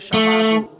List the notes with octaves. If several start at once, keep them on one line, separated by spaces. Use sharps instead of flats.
A3